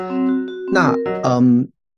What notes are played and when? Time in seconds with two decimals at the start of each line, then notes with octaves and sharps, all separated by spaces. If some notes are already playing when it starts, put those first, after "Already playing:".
Already playing: F#3
0.10 C4
0.29 F#4
0.48 F#4
0.68 C4
0.87 A#4
1.06 F#3 D#5